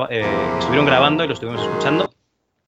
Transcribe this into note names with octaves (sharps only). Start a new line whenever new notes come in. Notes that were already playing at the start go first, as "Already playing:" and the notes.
E2 C3 F3 A#3
F#2 D#3 G#3